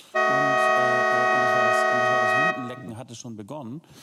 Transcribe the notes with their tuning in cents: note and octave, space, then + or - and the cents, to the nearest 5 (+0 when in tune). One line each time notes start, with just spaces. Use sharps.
A3 +0 F#4 +10 D#5 +20